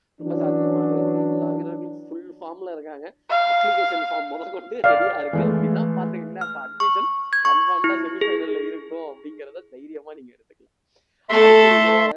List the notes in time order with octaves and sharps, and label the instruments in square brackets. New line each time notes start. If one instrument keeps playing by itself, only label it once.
[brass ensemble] E3 F#3 C#4 D4
[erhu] F5
[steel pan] D5 F5
[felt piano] E3 G#3 A3
[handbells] F6
C#6
G#6
C#6
E4
G#4
[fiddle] A3 A4 [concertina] E5 C6